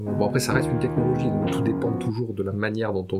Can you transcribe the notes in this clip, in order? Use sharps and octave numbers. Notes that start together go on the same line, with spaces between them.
C#2 B2 G#3
D#2 D#3 A#3 F4
D#2 D#3 G#3 B3
F#1 F#2 C#3 F3 A#3
F3 B3 F#4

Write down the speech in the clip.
Bon après ça reste une technologie donc tout dépend toujours de la manière dont on